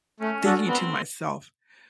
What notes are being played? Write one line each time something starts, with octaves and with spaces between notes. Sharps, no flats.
A3 C#4
D4 F#4 A4
B3 C4